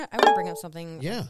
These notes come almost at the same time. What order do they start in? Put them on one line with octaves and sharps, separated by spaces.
D5 A4 G#5